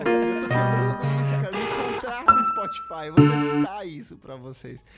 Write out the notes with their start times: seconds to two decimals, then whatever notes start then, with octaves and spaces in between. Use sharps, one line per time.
0.06 A#3 F4
0.51 B2 G3 D#5
1.03 C#3
1.54 G4 G#4 A#4
2.28 E6
3.17 D3